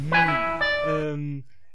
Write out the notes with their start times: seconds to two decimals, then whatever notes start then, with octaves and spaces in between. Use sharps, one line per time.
0.12 B4 G#5
0.28 E4
0.61 D5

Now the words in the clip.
mhm. ähm,